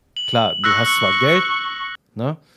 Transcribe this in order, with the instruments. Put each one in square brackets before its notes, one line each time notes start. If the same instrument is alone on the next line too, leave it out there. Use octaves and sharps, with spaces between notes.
[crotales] F#7
[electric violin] C#6 [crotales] E6 F#6 A#6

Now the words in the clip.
Klar, du hast zwar Geld, ne,